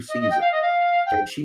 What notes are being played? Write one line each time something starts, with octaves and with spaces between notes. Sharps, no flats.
D#5
D#5
G5
F5
D#5
F5
G5